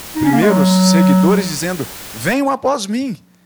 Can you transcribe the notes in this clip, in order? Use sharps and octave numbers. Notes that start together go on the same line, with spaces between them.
D#4
C#4
A#3
G#3
F#3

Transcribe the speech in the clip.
primeiros seguidores, dizendo: Venham após mim,